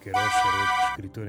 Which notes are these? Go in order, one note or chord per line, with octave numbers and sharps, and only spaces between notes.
F#5 B5 D6 G6 B6